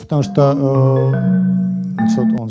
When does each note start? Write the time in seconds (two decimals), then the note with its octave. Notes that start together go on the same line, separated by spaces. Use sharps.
0.22 G3
0.38 C#4
0.75 C3
0.96 A#4
1.13 F#3
1.99 A3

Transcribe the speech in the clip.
потому что значит, он